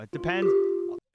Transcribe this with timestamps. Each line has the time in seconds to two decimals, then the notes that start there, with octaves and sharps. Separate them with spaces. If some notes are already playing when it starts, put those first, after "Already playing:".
0.13 F4
0.42 G4